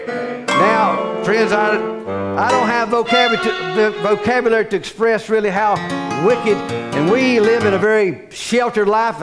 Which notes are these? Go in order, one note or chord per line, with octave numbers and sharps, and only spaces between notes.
D3 A#3 B3
C3 D#3 G3 C5 C#6
F3 F#3 A3
G2
E3 G#3 B5
F5
F#4
G#4
A4
F3
C#4
G#4
A#3
C#4
A#2
G3
C#4
A#4
G4
G#2